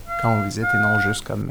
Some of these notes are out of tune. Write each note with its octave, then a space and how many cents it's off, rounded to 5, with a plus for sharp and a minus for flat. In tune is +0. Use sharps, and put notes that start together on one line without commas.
F5 -30
F5 +40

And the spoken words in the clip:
quand on le visite et non juste comme...